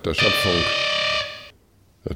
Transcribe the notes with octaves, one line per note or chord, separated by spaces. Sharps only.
D5 D#5